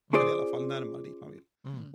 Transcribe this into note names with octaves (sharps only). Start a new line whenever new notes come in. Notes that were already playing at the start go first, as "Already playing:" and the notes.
C#4 F4 G#4 C5 D5